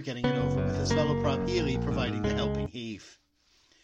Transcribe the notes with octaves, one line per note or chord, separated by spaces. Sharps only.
C#3 B3
F#1
F#2
F#1
C#3 A#3
F#1
F#2
F#1
A#1
A#1
G#2
G#2
C#2 G#3
C#2